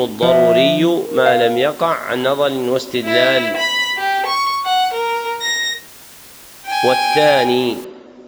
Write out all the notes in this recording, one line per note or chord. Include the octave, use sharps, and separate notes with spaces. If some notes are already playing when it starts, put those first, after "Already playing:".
F3 E5
A#4
F5
E4
B5
G4
C#6
F#5
A#4
A#6
G5 G#5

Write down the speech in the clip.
الضروري ما لم يقع عن نظر واستدلال. والثاني